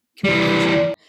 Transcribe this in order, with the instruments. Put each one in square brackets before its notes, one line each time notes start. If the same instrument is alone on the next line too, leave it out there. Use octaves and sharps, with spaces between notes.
[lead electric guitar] E3 G3 [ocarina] D5